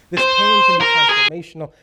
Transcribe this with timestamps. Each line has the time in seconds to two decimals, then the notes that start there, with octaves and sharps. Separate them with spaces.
0.18 C5
0.81 A#4
1.09 G#4